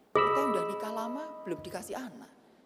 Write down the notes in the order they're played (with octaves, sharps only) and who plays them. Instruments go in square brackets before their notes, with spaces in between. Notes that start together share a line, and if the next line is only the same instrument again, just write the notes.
[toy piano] G#4 [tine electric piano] D#5 B5 E6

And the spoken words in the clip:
Kita yang udah nikah lama belum dikasih anak.